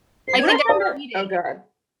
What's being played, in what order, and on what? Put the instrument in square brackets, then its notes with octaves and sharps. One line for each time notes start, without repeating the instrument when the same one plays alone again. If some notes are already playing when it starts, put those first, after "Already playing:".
[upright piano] C5 [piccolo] C7
[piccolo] G#6
C6
D6
[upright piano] D5 [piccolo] D#6
[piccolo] F6